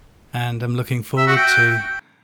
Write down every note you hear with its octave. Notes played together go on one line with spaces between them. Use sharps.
E5
F#4
G5